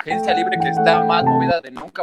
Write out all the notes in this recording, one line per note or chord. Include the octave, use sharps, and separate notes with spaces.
A3 G5
F#5
A3
E3 G5
A3 F#5
G5
A3
G5
C3
A5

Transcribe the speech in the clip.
agencia libre que está más movida de nunca.